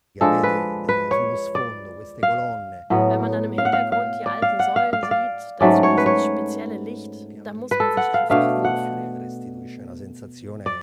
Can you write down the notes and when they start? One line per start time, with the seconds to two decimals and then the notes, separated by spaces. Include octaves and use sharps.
0.21 F3 G#3 D4 A4
0.43 B4
0.89 B4
1.11 C#5
1.55 D5
2.23 F5
2.90 A2 F#3 B3
3.58 F5
3.65 F#5
3.73 F5
3.92 F5
4.26 D5
4.42 F5
4.59 F#5
4.76 F5
4.93 F5
5.03 D5
5.11 F5
5.60 G#2 F#3 A3 C#4 D5
5.83 C#5
5.98 B4
6.06 C#5
7.71 B4
7.80 A4
7.97 F#5
8.14 F5
8.30 B2 A3 D4 F5
8.65 F#5
10.66 D5